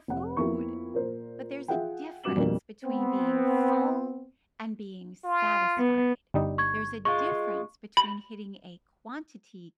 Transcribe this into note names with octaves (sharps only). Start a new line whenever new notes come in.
F1 F#5
F2 A#3 B3 E4 C#6
A#2 A#4 C5
F4 G#4 E5 F#5 G5
G2 A#2 F#4 D6 E7 F#7
F2 B2 G3 A#3 D4
B3 C4
F4
B3
G1 G3 D#4
C#6 G#6
G#3 F4 C#6
B5